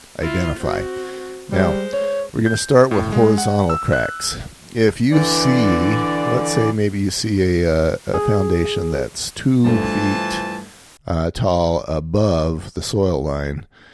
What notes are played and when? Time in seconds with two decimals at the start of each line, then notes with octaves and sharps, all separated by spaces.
0.22 E4 F4
0.58 C4 F#4
1.52 G3 G#3 C5
1.93 C#5
2.46 G6
2.91 A2
3.12 G#3
3.38 F#5
3.70 E6
3.93 F#6
5.11 D3 E3 D5
8.14 G#4
9.65 G2 E3 F3 A3 A5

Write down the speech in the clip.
identify. Now, we're going to start with horizontal cracks. If you see, let's say maybe you see a, uh, a foundation that's two feet uh, tall above the soil line